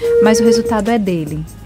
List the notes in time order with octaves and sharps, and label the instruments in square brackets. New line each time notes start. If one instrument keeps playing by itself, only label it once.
[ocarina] A#4